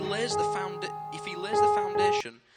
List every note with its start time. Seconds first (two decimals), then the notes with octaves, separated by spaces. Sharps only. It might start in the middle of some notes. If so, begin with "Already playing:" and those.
Already playing: D#3 G#3
0.31 G#4
1.53 G#4
1.95 G#4